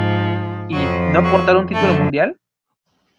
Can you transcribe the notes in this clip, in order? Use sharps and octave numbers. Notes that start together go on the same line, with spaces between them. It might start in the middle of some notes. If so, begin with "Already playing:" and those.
Already playing: G#2 F3
F2 F3 F#3 F#4
F#3 F#4
F#2 D3 F3 A3 A4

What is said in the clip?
y no portar un título mundial.